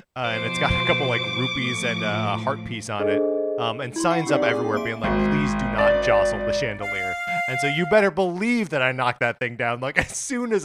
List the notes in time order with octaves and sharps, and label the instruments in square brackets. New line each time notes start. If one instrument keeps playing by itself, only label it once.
[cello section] B2 F3 C5 [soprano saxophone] D6
[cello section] A2 F3
[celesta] D4 D#4 G#4 A4 C5 D#5
[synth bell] E4 B5 C6
F#5 C#6 C7
C4 D#4 G4 D5
G#4 G#5 C6 D6
A#3 E5 C6 D7
[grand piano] G#1
[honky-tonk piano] D5
[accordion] F5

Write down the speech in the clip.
uh, and it's got a couple like rupees and a, a heart piece on it. Um, and signs up everywhere being like, please do not jostle the chandelier. And so you better believe that I knocked that thing down like as soon as